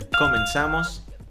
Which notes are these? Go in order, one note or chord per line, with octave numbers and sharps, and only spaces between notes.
F5